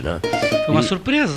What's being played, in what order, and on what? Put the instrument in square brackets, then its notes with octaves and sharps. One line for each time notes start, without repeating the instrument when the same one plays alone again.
[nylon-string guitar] A#4
F5
D5
D#5